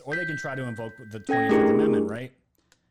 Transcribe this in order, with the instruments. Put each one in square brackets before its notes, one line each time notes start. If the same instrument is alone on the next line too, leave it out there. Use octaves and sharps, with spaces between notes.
[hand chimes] G6 B6
C#4 A4 G5 G#6 A#6
A3 D4 E4 G4 G#4 A#4